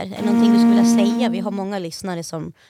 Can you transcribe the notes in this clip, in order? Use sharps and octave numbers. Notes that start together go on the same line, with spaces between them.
A#3